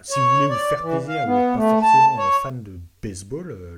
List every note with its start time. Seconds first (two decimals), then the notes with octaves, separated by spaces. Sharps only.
0.10 C#5
0.50 D5
0.80 E3
1.07 F5
1.25 B3
1.55 A3
1.82 A5
2.17 C#5